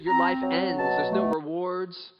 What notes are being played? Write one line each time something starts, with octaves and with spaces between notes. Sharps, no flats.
C4 A#5
F#3
B2 A5
A3